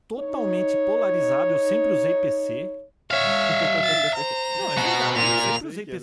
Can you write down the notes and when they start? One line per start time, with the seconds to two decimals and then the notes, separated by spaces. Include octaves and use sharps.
0.18 D#4 C#5
3.11 C#5 E5 F5
3.84 A6
4.15 C5 A#5
4.78 B2 F#4
5.16 A#2 F7